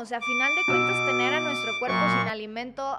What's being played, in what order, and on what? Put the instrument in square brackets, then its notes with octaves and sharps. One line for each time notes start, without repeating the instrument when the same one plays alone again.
[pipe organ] D6
[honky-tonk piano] B2 E6
[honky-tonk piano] F#2 [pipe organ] A#2 C#6